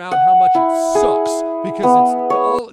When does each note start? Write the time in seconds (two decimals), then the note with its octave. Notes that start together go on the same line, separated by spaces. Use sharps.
0.11 F#5
0.55 E4
0.95 G#4
1.83 B3
2.30 C#5